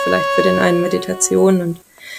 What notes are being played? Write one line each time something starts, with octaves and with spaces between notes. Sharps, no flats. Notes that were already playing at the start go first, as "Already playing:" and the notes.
Already playing: C#5
F#4